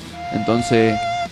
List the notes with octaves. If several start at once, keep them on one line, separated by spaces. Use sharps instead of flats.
F5